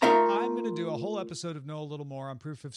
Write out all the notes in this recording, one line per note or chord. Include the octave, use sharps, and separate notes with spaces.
A3 D#4 F4 A#4 E5 A#5